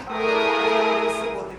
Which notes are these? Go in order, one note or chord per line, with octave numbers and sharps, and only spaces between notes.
A3 E4 G#4 A#4 D#6